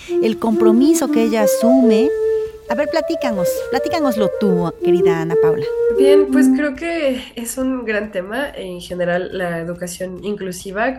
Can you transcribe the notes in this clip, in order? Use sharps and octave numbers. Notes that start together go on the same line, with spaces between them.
F4
E4
F4
F4
E4
D4
C5
E5
A4
D5
D5
E5
D5
C5
A#4
D5
D5
C5
A#4
A4
F4
G4
A4
A#4
G4
C4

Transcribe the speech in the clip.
el compromiso que ella asume. A ver, platícanos, platícanoslo tú, querida Ana Paula. Bien, pues creo que es un gran tema en general la educación inclusiva.